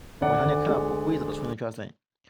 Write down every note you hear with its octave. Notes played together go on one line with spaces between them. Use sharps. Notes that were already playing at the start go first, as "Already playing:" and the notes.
D2 D5 F#5
D2
G#3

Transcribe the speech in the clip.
管腔内看到不规则的充盈缺损，